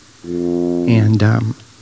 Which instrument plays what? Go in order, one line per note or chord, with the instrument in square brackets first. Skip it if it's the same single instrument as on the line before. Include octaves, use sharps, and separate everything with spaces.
[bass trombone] F2